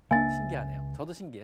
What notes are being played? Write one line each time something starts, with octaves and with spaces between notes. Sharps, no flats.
C#2 A#3 D4 E5 G#5 A6